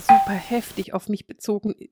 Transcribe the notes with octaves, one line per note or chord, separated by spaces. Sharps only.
G5